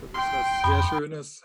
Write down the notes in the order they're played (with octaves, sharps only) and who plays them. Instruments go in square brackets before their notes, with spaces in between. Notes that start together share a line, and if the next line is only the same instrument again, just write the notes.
[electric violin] G5 [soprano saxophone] C6
[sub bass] F2 [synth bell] B5